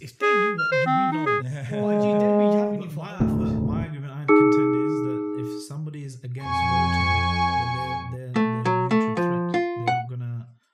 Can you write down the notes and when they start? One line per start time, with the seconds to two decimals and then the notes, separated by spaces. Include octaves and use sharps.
0.22 G#4
0.59 F6
0.72 C5
0.86 C4
1.12 D#4
1.26 G#4
1.72 G#3
3.20 E1 D2 A2 A3
4.28 D#4 G#4 A5 D6 E6 C#7
6.42 F2 G#5 C#6
8.36 A3
8.65 F#3
8.91 A3
9.17 F3
9.54 F4
9.87 F#5